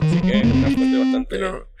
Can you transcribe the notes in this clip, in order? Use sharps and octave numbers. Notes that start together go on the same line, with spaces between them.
D#3
F3
F#3
G#3
F#2 C#3 A#3
C4
C#4
C4